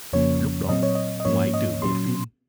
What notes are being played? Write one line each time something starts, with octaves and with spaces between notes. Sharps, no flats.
F2 C#3 F3 A#3 C#4 C#5
A#2 F#3 C4 D#5
C#5
D#5
D#5
G#2 F3 A#3 C#4 C#5
D#5
A#2 F#3 C#4 C6